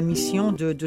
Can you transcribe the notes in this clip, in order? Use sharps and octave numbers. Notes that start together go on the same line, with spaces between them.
B3 D#4 G4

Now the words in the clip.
mission de,